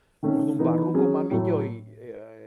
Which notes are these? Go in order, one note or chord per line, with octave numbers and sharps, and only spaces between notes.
D#3 A3 C#4
E3 B3 D#4
F#3 C#4 G#4
A2 F#3 A3